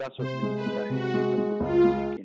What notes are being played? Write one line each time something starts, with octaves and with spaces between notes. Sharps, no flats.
C3 C5
G#3
B4
G#3
C3 F#4
G#3
G#3
C#2 F4
G#3